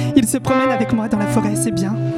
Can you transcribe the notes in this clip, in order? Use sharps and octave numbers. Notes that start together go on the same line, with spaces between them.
C4
D4